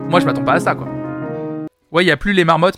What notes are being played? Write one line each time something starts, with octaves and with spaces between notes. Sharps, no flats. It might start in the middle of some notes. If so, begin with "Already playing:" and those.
Already playing: C#3 F3 G#3 D#4
C#4
C3 F3 G#3
D#4
F4
D#3 A#3 D#4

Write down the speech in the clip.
Moi, je m'attends pas à ça, quoi. Ouais, il a plus les marmottes.